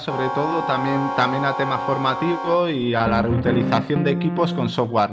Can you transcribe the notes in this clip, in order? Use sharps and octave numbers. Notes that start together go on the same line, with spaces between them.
C#4 F#4 A#4 C5 G5 G#5
E1 G#3
F2 B2 C4
D3 G3 C4
F3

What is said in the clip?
sobre todo también, también a tema formativo y a la reutilización de equipos con software